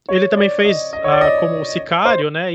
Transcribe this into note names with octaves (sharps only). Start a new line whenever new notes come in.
C#5
D5
D#5
D#5
C#5
D5
D#5
C5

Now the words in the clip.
Ele também fez uh, como o Sicário, né?